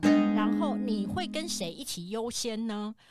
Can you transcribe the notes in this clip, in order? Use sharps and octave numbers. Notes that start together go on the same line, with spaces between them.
G#3 B3 D4 D#4 B4 D#5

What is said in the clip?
嗯然后你会跟谁一起优先呢？